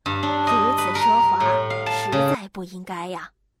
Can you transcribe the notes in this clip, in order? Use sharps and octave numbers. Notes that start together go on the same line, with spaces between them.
G2
D4
D#5
B4
A#4
A2
F5
A5
C#3